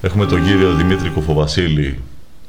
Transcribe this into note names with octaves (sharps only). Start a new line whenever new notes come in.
C#4 G4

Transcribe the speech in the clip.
Έχουμε τον κύριο Δημήτρη Κοφοβασίλη,